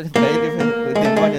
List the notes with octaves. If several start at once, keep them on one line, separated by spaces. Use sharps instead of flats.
A#3
A#3
G#3
A3
G#3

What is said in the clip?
olha para ele, o demônio